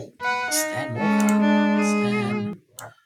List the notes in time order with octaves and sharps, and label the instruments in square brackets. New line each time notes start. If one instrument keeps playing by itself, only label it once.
[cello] B4 F#5
D#4
[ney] G#3 [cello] C#4 A4
[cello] D4
G#4